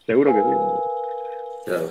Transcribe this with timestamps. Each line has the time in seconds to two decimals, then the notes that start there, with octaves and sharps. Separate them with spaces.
0.25 A#4 B4 F5 G#5